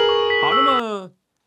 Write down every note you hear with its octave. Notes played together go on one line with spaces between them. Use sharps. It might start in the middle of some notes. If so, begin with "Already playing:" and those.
Already playing: G#4 A#4 B4 F#7
C#6
B6
E6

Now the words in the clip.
好，那么